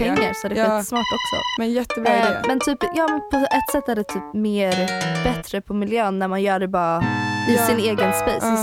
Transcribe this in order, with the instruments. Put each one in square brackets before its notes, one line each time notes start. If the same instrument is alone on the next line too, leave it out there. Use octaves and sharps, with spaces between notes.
[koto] A4
[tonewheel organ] B5
[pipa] D5
G5
F5
A#4
D5
F4
G#4
G#5
A5
C#5
D3
[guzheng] F#3
A#4
E3
D5
[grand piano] G#2 [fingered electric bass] B2 G#3 B3 [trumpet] A5
[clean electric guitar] B4 E5 G#5 [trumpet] D#6